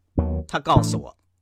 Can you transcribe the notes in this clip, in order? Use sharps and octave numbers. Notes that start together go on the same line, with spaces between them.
D#2 D#3 F#3 B3
A2 E3 A3 D4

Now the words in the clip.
他告诉我，